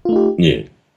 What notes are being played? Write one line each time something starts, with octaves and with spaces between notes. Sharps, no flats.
A3 D#4 F4 G4